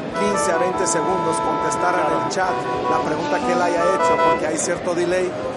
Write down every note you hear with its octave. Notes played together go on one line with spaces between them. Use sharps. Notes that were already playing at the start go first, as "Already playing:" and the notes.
B4 E5
A4 D5
F#4 B4
E4 A4
F#4 B4
F#4 B4
F#4 B4
D4
D4
B3
D4
A4 D5
B4 E5
B4 E5